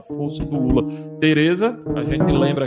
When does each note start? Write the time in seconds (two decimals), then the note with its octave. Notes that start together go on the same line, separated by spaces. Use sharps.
0.10 D3
0.25 D#3
0.40 D#3 C#4
0.54 D#3
0.70 D4
1.86 D#3
1.89 D3 D4
2.05 D#3 D#4
2.20 E3 F#3
2.30 D#4
2.35 D#3 F3